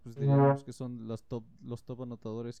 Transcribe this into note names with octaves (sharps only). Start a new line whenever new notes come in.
C#3